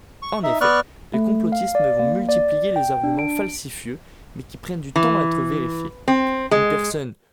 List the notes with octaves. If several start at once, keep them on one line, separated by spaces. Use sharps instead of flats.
C#6
D#4 E5
B3 D5 C#6 F6 F#6
A3
F5
D5
A#3
D5
G5
D4
D7
E3
C4
G#3